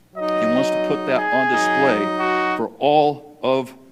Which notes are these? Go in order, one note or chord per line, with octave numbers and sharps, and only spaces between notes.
F#3 D#4 D#5
G#4
F#3 D#4
F#4